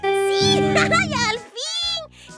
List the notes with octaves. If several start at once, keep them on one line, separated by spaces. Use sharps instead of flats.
G4
E1 G#2 D3